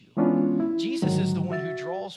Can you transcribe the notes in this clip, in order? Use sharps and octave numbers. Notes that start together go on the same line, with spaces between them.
E3 G#3 B3 C#4 D4 F4
E4
G#2 D3 D#3 F#3
F#4 E5 A6